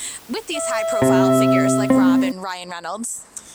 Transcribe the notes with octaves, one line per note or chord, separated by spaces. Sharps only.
E5
C3
C4